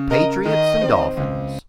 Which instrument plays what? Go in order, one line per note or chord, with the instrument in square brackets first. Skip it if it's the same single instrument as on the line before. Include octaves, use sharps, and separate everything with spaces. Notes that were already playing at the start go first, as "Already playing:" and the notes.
Already playing: [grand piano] C#3
[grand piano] A#4 [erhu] D#5
[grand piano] D#3 [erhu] D#5
[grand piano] C4
C#2